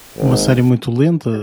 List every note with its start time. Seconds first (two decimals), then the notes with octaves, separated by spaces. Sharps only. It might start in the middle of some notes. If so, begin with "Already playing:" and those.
0.17 G#1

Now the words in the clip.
Uma série muito lenta?